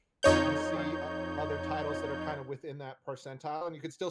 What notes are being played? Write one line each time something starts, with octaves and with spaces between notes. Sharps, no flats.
F2 D#4 C#5 G6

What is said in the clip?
You can Mhm. see uh, other titles that are kind of within that percentile, and you can still